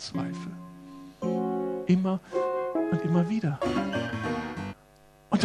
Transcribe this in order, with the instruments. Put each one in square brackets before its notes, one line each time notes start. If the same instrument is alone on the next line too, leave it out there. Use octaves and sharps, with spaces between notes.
[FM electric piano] F3 C#4 C6
[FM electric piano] F3 A3 C5 [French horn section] C#4 F#4
[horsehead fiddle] F#4 C5
[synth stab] E4 [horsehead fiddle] G#4
[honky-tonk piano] D2 B2 F4 C#5
G3 C#4 F5
A#2 C#4 D5 G6 F#7
A2 G6
D#2 B2 A#3
G1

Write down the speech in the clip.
Zweifel. Immer und immer wieder. Und